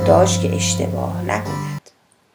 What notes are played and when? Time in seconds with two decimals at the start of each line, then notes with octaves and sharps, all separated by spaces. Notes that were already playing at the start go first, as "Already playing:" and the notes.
Already playing: G2 F3 C4 E4
1.45 D3 G3 D4